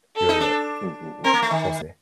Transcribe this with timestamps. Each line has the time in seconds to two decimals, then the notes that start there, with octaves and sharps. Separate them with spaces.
0.16 A4
0.29 D#4
0.41 D4
1.24 C4 A#4
1.34 A#3
1.42 A3
1.51 D#3